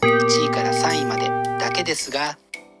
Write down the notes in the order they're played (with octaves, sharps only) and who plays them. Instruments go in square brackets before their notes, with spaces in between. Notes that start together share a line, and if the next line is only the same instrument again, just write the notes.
[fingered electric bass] A#2 A#3 B3 [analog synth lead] G4 [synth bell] A#4